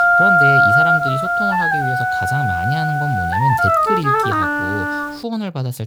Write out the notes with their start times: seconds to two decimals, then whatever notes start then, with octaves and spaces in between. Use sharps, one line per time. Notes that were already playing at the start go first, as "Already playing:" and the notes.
Already playing: F5
0.98 F5
1.07 E5
1.25 F5
1.52 A5
1.61 G#5
1.71 G5
1.81 F#5
3.33 A5
3.39 A#5
3.49 A5
3.58 F5
3.67 E5
3.77 D#5
3.86 A4
4.04 G#4
4.14 A4
4.23 G4
4.32 D#4
4.42 D4